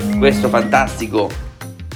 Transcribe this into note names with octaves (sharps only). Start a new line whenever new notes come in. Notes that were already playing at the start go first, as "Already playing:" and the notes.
Already playing: G#2